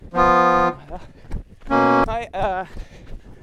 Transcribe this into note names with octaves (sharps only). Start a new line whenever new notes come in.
F3 B3 F4
B2 A#3 C#4